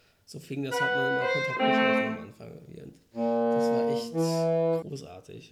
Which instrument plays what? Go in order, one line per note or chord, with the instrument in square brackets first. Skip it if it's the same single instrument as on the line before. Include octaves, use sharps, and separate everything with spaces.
[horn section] B4 F#5
[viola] C5
[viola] A3 [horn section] C4
[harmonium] A#2
E3